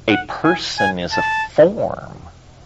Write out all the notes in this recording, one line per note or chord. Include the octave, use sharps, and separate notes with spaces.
F#5
G#5
G#5
A5